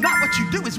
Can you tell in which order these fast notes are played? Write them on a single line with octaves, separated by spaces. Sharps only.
A#6 B5 C7 F6 A6